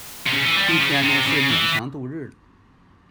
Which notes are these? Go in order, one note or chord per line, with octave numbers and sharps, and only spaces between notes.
C3
C#3
E3
G3
F3
C#3
C3
C#3
E3